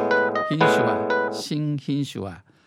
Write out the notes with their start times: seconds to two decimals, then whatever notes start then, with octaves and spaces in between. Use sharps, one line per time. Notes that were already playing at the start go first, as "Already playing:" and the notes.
Already playing: A2 G#3 B3
0.11 B4
0.35 D#5
0.61 A2 G#3 B3 B4
1.10 B4